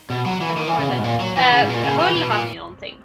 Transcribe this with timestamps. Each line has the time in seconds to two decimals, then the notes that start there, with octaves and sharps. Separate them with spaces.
0.10 B2
0.26 F#3
0.41 E3
0.57 D#3
0.67 E3
0.79 C#3
0.89 B2
0.99 G#2
1.04 A#2
1.20 F#3
1.37 E3
1.52 C#3
1.63 G#2
1.69 B2
1.74 A#2
1.84 C#3
1.99 E3
2.15 B2
2.31 A#2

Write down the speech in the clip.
kan man fråga sig. Eh, höll han i någonting?